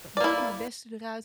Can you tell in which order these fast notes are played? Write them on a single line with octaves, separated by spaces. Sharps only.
D5 A#3 E4